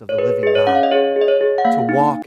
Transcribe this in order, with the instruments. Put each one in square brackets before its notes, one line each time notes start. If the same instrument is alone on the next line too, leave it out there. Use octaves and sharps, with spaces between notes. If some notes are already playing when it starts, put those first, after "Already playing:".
[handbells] C#5
G#4 B4
G#4 D#5
C#5
C#4 F#5
F5
D#5
G#4 C#5
G#4
D#5
C#5
G#4
F#5
A#3 F5
D#4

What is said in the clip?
of the living God, to walk